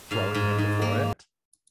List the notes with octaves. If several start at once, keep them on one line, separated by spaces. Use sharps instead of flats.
G#2 F5
G#2
G#2
A#3